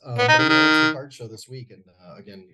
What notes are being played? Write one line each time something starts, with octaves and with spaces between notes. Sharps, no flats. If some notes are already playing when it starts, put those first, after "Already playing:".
B3
D#4
D#3
D#3